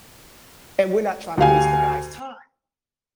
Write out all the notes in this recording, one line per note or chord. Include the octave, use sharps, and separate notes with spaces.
D2 G4 F5 G#5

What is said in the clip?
And we're not trying to waste the guy's time.